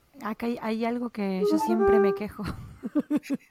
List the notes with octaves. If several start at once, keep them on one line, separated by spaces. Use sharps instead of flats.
G#4
D#4
A5
F4
G4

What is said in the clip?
acá hay, hay algo que yo siempre me quejo